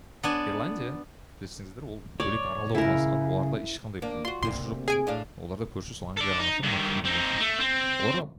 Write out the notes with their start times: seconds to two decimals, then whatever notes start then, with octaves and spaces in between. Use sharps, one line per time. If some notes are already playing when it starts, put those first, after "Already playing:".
0.23 B3 D4 G#5
2.20 C#5 D5
2.75 C#3 E4 A#4
4.02 A#3 D4
4.25 F4 F#4 C6
4.43 D2 C3 A#3 C6
4.88 G#4 G#5 D7
5.07 A2 D4 F5
6.17 A4 D5
6.40 D#4
6.63 G2 D#3
7.05 C4 D#4
7.40 A3
7.60 C4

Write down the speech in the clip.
Ирландия білесіңіздер ол бөлек аралда Иә. орналасқан. Оларда ешқандай бір көрші жоқ. Оларда көрші сол англия ғана шығар максимум ең жақын. Олар